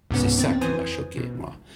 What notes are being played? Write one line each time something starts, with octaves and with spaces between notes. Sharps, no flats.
C#2 G#2 C3 B3 C#4
D#2 C4 A6
F2 E3 C5 G#5 D#6
B2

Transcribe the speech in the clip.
C'est ça qui m'a choqué, moi.